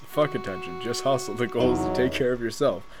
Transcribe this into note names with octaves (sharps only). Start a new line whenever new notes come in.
F#4
E2 F#3 D#4 E4 C#5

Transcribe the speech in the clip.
Fuck attention. Just hustle. The goal is to take care of yourself,